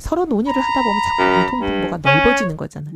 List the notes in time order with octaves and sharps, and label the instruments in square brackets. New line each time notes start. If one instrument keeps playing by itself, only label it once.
[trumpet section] A#5 B5
[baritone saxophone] F#2
G2
[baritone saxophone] C#4 [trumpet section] C#5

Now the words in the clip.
서로 논의를 하다 보면 자꾸 공통분모가 넓어지는 거잖아요.